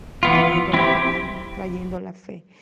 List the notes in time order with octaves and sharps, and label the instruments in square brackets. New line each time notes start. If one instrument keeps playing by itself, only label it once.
[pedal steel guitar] E3 B3 F4
C4 E4 G4